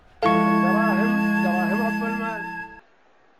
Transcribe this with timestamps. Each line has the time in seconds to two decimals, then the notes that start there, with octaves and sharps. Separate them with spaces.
0.23 F3 G#3 E4 A4 F5 A5 C#6 G#6